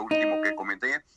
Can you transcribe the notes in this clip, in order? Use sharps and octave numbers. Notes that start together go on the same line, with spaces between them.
D#4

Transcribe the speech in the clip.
último que comenté,